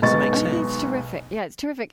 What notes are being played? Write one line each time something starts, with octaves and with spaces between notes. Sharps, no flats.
B1 G#2 B2 C#6 A6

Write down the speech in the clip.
Does it make oh, I sense? it's terrific. Yeah, it's terrific.